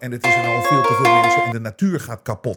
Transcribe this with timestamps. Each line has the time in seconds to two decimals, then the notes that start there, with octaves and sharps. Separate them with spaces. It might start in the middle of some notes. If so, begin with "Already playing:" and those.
0.24 F4 C5 C6
0.44 F4
0.64 C#5
0.84 A#4
1.05 F4
1.24 F4